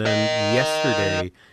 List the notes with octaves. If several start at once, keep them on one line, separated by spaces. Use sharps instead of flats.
A#4 D#5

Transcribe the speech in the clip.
then yesterday